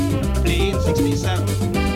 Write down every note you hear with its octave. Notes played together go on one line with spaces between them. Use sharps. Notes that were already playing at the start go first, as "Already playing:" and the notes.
Already playing: G4
A2 F3 F4
G4
C5
A4
A#4
A#2 F3 A4
A#2 F3 F4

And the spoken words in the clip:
playing 67,